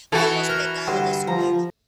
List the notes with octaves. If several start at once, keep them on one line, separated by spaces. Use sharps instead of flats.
E3 F#4 A4 B4 B5
A#4
G2 D3 C6
F3 A#5